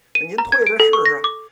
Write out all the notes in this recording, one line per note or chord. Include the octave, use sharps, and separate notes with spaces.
D#7
A#5
G#6
D7
A4
C#6
A#6
D6